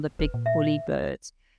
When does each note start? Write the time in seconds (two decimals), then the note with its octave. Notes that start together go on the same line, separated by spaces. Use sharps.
0.19 E1 B4
0.34 A#2
0.46 E5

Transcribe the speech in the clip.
the big bully birds.